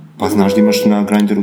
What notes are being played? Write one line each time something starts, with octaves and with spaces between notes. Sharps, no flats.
G#4
D#4
G4
B4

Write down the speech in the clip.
Pa znaš da imaš na Grindru...